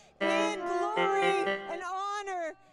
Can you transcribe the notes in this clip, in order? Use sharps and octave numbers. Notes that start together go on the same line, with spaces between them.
G3 E4
F4
F3 G4
F3
G3